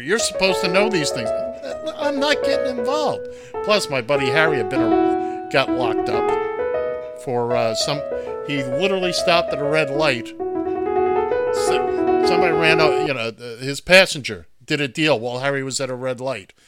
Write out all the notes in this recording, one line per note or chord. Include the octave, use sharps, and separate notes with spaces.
D#5
C#5
A4
F#4
F#4
A4
C#5
D#5
E5
D#5
C#5
A4
B4
C#5
D#5
B4
A4
G#4
F#4
E4
F#4
E4
F#4
F#4
G#4
A4
B4
D#5
E5
D#5
C#5
B4
A4
C#5
C#5
D#5
E5
E5
D#5
C#5
E4
F#4
E4
F#4
F#4
G#4
F#4
G#4
A4
B4
A4
G#4
F#4
F#4
F#4
E4
F#4
G#4
F#4
G#4
F#4
F#4